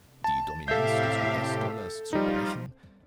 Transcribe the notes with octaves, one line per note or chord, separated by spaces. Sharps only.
A5
A2 C3 G4 A4 E5 F5 G6
F3 G3 D#4 F4